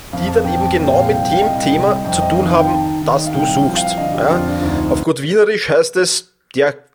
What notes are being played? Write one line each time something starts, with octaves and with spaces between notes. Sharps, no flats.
F2 F5
A5
F2 G5
A5
A#2 G5
F5
C2 G5
G5
F5
C2 D#5
G5
C2
D#5
F2 G5
D#5
D#3 F5
G5
D#3 A5
D#3
D#5
F5
C2 G5
F5
F3 G5
F5
D3 D#5
G4
F2 F4
D4
F4
D2 D#4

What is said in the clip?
die dann eben genau mit dem Thema zu tun haben, das du suchst. Ja? Auf gut Wienerisch heißt es, der